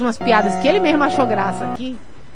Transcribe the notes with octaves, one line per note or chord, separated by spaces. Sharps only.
F#3 F5
F#5
F5
F#3
F#3 F#5
F4 F#5
F#5
B2 F5
F#3
B3